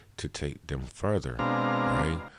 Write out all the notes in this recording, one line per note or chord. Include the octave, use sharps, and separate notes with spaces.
B2 G#3 C4 D4 F5 A#5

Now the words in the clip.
To take them further. Right.